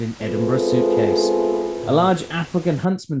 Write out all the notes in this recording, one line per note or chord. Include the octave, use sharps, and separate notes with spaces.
G#3 B3 C4 E4 F4 A4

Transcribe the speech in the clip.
in Edinburgh suitcase. A large African huntsman